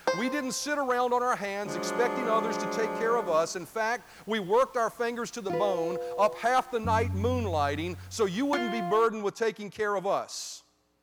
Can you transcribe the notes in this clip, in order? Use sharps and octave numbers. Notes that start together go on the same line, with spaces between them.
C5
F3 F#3 G#3 D4
F4 B4
F#2
F4